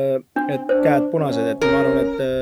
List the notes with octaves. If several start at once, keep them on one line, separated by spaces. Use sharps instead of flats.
C4 D4
D4 C5
F#2 C#4
C#4 A#4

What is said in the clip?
et käed punased, et no ma arvan, et